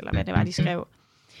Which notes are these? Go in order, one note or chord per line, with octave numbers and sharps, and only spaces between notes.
E2 G#2
G#2 C3
D#3 F#3